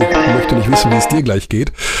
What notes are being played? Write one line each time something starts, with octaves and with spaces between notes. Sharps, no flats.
F3
D#3
F3
G#3
A#3